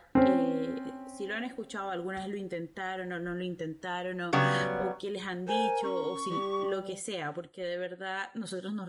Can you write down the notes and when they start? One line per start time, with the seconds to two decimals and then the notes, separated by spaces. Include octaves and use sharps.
0.15 C4 C#4
4.33 C#3 F#3 G3 B3
5.47 A#4 C5 G#5
5.83 C#4 C#6
6.29 G3 G4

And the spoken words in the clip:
eh, si lo han escuchado, algunas lo intentaron o no lo intentaron, o, qué les han dicho, o si lo que sea, porque de verdad nosotros nos